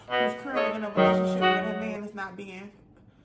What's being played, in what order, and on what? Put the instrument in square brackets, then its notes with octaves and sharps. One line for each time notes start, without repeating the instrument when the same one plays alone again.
[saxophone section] B2
G#3 D#4 A4 C#5
[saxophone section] D#3 [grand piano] F#3
[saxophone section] G#3 D#4 F#4